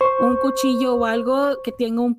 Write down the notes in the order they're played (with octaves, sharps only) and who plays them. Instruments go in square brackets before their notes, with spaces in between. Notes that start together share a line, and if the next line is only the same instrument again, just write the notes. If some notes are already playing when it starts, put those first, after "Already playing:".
[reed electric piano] C5 C#6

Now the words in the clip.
un cuchillo o algo que tenga un